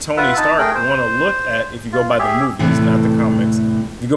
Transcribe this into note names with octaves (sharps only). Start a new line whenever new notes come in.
F4 B4 E5 F#5
D#4 A5
A3 G#4 A#4 G5
C5
F4
G4 G#4 E5
E2 A2 C3 E3 A3 C4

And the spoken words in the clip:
Tony Stark want to look at, if you go by the movies, not the comics, if you go